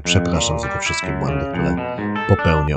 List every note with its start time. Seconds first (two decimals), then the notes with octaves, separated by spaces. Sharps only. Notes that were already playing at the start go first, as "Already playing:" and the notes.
0.05 F2
0.33 A#2
0.63 G3
0.86 E4
1.03 F#2
1.28 C#3
1.54 F2
1.78 B2
1.98 G#2
2.16 A4
2.39 D4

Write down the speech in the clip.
przepraszam za te wszystkie błędy, które popełnię